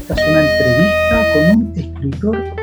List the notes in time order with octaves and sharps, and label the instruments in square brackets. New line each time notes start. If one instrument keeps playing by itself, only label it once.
[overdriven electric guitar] D#5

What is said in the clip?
Esta es una entrevista con un escritor